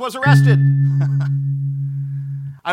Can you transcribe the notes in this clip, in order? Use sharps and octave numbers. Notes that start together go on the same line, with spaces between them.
C#3 A6